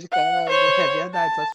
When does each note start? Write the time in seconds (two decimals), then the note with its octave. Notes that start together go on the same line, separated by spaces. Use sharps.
0.12 F#5
0.48 C5 C#5
1.14 A5